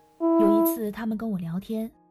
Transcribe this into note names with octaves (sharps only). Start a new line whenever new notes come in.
E4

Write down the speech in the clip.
有一次，他们跟我聊天，